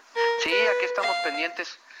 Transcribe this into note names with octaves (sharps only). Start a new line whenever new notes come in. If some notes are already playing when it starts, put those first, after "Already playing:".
A#4
B4
F5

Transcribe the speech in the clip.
Sí, aquí estamos pendientes.